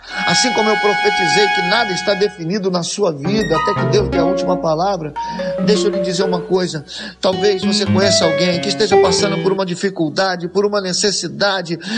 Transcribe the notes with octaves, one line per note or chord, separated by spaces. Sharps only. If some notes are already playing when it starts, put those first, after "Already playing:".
F#5 G#5
C#3 G3
G#1 A#6
A#5 B5 D#6
C3 A3 A#4
C2
C#4 F4
A#5
C#5
F#3
F4
D5
A4
F#4
G#3
G#2
E5
C#5
C#3
G4
F2
E3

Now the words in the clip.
Assim como eu profetizei que nada está definido na sua vida até que Deus dê a última palavra, deixa eu lhe dizer uma coisa. Talvez você conheça alguém que esteja passando por uma dificuldade, por uma necessidade,